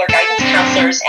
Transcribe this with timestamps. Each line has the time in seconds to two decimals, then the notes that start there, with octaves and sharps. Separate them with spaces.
0.10 A4
0.39 D3 C4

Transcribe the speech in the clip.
are guidance counselors,